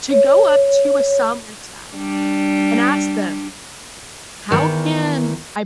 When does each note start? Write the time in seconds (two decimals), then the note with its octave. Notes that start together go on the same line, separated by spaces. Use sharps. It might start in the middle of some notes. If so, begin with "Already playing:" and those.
0.11 C#5
1.95 G3 D4
4.51 E2 D#3 E3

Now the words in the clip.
to go up to a summer staff and ask them, How can I